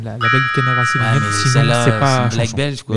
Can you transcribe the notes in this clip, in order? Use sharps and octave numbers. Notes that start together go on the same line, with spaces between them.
D#6 E6 F#6 G#6 A#6 D7